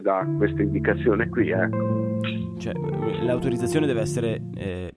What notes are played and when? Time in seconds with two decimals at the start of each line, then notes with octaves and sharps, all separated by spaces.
0.21 D3 E4
0.38 E2
0.55 D3
0.72 A3
0.89 F3
1.06 F3
1.22 A2
1.40 A2
1.56 A2
1.73 G3 C5
1.90 A2
2.07 A2
2.24 F3
2.41 F2
2.57 F3
2.75 D3 A#4
2.84 A4
2.91 A3 G4
3.02 A4
3.08 F2
3.21 F4
3.25 F3 E4
3.42 F3 F4
3.59 G2 F4
3.76 A3
3.93 D3
4.10 F3
4.27 A#2
4.43 F3